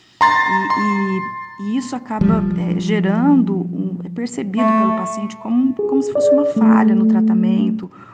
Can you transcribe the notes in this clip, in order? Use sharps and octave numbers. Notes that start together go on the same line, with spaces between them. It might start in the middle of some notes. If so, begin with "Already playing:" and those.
A#5 C6 A6
C6
F3 G3
A3
G#4
D5
A3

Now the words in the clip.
E, e, e isso acaba é, gerando, um, é percebido pelo paciente como, como se fosse uma falha no tratamento,